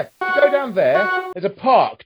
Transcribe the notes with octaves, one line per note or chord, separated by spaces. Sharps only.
F#4
F#4